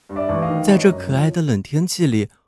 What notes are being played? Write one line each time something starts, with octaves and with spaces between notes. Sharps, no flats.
G2
D5 E5
A1
D#5 F5
D#3
G1 C#5 D#5
F#2
F3